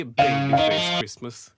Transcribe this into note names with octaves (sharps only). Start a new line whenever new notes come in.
C#3 F5
F5
D#3 D#5
D#3
F3